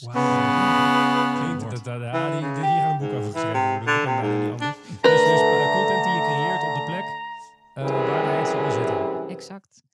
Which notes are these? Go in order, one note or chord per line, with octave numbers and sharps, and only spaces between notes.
C#3 B3
E3
C#3
G4
G#2
E3
C3
D3
C3
G#2
D4
D3 A3 A#4 B4 A#5
F#2 C3 E3 G3 G#4 C5